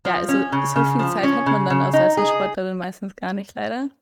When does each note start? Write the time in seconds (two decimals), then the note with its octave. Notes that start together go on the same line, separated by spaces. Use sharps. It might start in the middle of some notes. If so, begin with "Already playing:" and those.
0.05 F3
0.29 C#4
0.52 C#3
0.76 C#3
0.99 F3
1.23 C#4
1.46 C#3
1.70 C#3
1.93 D#4
2.17 G#4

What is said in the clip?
Ja, also so viel Zeit hat man dann als Leistungssportlerin meistens gar nicht leider.